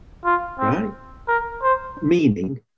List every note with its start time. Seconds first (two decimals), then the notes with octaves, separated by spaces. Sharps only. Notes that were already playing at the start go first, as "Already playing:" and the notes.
0.25 F4
0.59 C4
1.28 A#4
1.63 C5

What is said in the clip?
right? Meaning